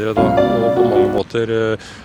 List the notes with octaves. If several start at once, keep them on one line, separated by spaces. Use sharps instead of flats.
C#2 B2 F#3 F5
D5
F#4
F#4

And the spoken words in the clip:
Og, og på mange måter eh,